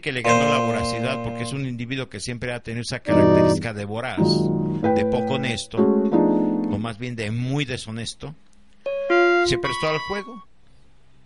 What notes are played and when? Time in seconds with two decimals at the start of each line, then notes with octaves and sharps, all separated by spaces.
0.25 A#2 C5
3.08 E2 G2 B2 D#4 D5
4.17 F#2 A#2 D#3 F#3 G#3 D#4
4.83 A2 B4 G5
5.77 G#3 A3 C#4 F#4 G#4
6.11 F3 A3 B3 D4 D#4 G#4
8.86 C#5
9.10 F4 F5
9.65 B5 C#6